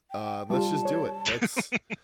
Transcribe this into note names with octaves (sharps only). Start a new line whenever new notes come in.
G5
G3 F4 A5
C#5 D5